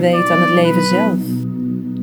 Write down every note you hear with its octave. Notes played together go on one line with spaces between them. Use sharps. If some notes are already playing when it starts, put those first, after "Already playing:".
D5
B4